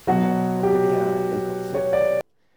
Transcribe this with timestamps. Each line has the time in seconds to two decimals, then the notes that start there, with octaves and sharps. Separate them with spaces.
0.07 B2 F#3 F#4
0.63 G4
1.75 C#5
1.93 D5